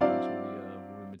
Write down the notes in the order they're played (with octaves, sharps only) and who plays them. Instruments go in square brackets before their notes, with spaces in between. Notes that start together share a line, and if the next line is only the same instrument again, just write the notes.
[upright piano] F#3 C4 D4 E4 D5 F5